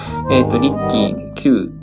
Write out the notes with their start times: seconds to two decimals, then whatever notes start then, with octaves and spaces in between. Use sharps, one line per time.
0.08 A#4
0.24 G2 D#3 G#3 C5
0.50 D5
0.74 F#2 D#3 G3 B3 D#5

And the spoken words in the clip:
えっ、と、リッキー